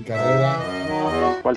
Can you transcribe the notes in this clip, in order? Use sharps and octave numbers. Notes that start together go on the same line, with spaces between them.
G#2 E5
E3
F#2 D#5
D#3 F#3
E2 D#5
F#4